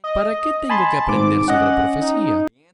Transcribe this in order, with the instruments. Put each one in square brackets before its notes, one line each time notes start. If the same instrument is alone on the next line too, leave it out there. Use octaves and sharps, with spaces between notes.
[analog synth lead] D#5
[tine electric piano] G#5 B5 C6 [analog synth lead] A5
[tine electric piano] G#1 G#2 [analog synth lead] D6
[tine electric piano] C#4 D#5 [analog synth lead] F#5
[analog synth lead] D#4